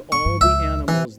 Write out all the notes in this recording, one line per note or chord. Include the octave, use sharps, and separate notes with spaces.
C#6
G2
C#2 E5
E3